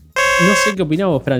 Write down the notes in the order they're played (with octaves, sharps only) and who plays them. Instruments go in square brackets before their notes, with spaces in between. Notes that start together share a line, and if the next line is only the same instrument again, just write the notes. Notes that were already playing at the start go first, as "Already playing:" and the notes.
[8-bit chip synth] C5 C#5